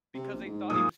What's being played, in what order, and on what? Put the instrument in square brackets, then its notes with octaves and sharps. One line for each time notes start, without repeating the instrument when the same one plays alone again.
[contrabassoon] C3
A#1
G#2
[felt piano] A#2 D#6